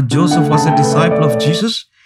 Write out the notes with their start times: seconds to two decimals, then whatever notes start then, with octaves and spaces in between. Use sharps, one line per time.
0.11 D3
0.31 A3 F#5
0.52 C#3 A5
0.67 A3 G5
0.82 B4
0.91 A3
0.97 C#5
1.11 A3 D5
1.31 A3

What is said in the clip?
Joseph was a disciple of Jesus,